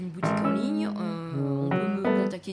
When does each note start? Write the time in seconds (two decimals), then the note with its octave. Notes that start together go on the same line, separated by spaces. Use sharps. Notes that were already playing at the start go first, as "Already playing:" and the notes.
0.23 A1 G#3
0.44 C#4 E6
1.30 C#3
1.71 F#3
2.05 G3 A3 B3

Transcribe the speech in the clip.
une boutique en ligne. On peut me contacter